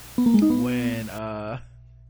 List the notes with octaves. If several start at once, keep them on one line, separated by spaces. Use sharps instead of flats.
B3
A#3
G#3
D#4
B3